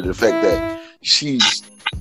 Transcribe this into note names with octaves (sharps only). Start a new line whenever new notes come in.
E4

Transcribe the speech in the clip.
The fact that she's